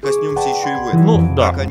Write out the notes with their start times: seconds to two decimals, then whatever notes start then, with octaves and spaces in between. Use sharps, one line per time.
0.03 G#4 C#6 D6
0.36 B4 D5 F#5 G5 A5 C#6
0.63 F#5 B5 C6 F#6 G#6
0.92 E3 G3 D#4 E4
1.14 F2 D7